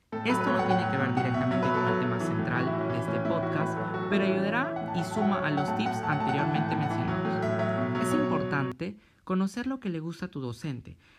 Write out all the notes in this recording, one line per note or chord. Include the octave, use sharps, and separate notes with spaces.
A2 A4
F#3 B4
B4
A2 C#5
F#5
A2
F#5
F#3
B2
B2 F#5
B2 E5
F#3 E5
B4
F#3
A4
F#3
F#3
E3
A2
E3 F#4
E4
E3
C#4
E3
A2 C#4
A2 E4
E3 F#4
C#5
A2 B4
F#3 A4
F#3 F#4
A4
A2 E4
C#4
E3
E3
E3 E5
F#5
A2
A5
F#3 F#5
A5
F#3 E5
F#5
F#3 C#5
F#3
F#5
A2 A5
A2 F#5
F#3 A5
F#5
A2 A5
F#5
E3 A5
A2 F#5
A2 A5
F#5
E3
F#3
A2
A2 E5
F#3 E5
B2
F#3
B2 C#5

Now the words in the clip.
Esto no tiene que ver directamente con el tema central de este podcast, pero ayudará y suma a los tips anteriormente mencionados. Es importante conocer lo que le gusta a tu docente.